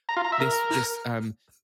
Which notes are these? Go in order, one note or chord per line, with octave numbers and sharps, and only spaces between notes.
A#5
F4
A#5
E5
A#4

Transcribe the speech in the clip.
this this um